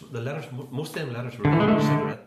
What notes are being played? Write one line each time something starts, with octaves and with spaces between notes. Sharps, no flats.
D3
E3
G#3
A3
D3